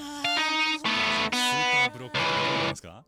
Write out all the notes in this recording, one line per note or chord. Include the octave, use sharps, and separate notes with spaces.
F5
D#4
A3 B3
B3
C#2 E3